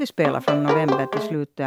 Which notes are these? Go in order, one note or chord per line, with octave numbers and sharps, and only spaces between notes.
C4
D5 E5
E4 A#4 B4
G4 C5
G#3 A3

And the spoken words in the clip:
vi spelade från november till slutet